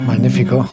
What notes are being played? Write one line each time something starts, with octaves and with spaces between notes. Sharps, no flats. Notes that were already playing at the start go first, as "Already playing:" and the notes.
Already playing: C3
G3
F#3